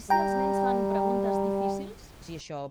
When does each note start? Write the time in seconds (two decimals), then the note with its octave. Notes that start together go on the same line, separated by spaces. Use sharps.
0.10 G3 G5 A#5